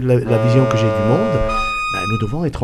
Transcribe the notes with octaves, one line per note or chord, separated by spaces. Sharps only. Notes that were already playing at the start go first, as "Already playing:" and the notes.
A2
D#6